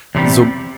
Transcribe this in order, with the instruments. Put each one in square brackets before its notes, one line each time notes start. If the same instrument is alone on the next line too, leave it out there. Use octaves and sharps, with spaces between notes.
[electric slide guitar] E2 C3 G3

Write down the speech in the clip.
so